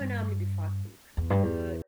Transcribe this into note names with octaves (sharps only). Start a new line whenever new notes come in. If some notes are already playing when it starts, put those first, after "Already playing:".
Already playing: G2
E2
G2
E2